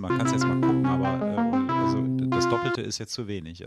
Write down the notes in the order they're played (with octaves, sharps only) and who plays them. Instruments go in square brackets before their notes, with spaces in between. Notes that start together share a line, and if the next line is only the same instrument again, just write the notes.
[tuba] C3 [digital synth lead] F4
[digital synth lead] E4
F4
E4
C#4
C4
G#3
A#3
C4
[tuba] C3 [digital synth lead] E4
[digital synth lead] F4